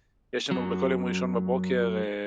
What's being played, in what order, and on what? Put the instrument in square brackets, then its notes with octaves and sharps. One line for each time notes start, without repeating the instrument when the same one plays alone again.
[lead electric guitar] F#2 F#3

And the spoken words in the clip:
יש לנו בכל יום ראשון בבוקר